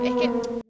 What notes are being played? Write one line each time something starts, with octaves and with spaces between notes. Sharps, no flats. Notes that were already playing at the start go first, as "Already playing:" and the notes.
Already playing: B3
A#3